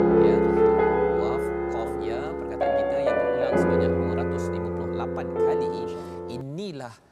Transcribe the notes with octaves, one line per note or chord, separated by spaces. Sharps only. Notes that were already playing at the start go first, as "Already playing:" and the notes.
Already playing: C#2 C#3 F3 G#4 B4
A4
A4
G#4 B4
C#5 F5
B4 D5
C#5
F2 F3 G#4 B4
A4